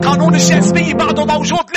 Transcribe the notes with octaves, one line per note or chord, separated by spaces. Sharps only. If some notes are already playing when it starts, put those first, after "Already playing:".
Already playing: F2 C3 D#3 F3 G3
G3
G#3
A#3
A3